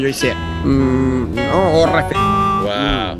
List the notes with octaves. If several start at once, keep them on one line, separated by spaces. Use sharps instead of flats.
E2 E4
B2
G#1 F#2 C#4
F#3 F#5
A1 G3 G#3 D6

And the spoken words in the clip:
yo hiciera Mm, ¿no? o refer Wow.